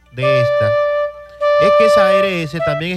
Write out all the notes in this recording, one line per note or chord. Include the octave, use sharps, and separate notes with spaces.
D5
D5
E5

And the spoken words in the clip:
de esta es que esa ARS también